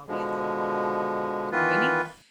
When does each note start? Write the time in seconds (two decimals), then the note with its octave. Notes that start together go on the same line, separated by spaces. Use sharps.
0.08 B2 D3 F3 G#3
1.52 D#3 E3 B3 F4 B4